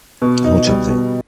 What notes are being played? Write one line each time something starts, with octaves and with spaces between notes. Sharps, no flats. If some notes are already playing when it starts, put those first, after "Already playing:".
B2
D#4
G3
B2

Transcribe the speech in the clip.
Es mucho, sí.